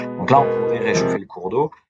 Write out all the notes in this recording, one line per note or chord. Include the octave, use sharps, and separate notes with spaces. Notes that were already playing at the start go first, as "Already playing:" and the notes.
Already playing: B2 G#3 B3
B2 G#3 B3 A#4
C3 F3 G#3